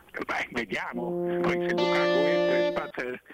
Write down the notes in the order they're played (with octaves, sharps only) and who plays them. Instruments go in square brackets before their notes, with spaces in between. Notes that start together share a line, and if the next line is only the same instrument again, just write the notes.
[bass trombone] F3
[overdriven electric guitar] D4